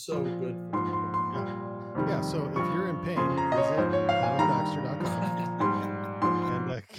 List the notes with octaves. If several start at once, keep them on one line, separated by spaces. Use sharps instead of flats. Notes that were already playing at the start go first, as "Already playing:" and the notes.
A#2 F3
G#2 F3 C6
C6
C6
A#2 G3
F2 C3 D#3 G3
G2 F3 C#6
F2 C#3 F3 C6
A#5
D#5
C#5
G#2 F3 C5
C#5
F5
G#5
G2 D#3 G3 A#5
A#2 F3
G#2 G3 C6
G#2 F3 C6
C6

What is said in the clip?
so good for people. Yeah. Yeah. So if you're in pain, visit planwithbaxter.com and uh,